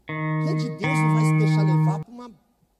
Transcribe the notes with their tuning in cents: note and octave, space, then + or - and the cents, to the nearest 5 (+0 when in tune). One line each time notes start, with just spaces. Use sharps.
D#3 +0
D#3 +0